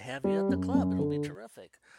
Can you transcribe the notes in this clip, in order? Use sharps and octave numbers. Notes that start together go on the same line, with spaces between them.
G3
F#2
F#2
D3